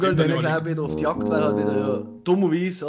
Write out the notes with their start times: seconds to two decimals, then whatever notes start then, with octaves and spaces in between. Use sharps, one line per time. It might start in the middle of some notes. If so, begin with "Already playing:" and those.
0.13 D#3 E3
0.85 D#2
1.15 G#2 A#3 C4